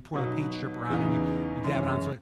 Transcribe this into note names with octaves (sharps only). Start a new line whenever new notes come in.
B2 F#3 B3 D#4
E2 C#3 E3 B3 D#4
F#2 E3 G#3 C#4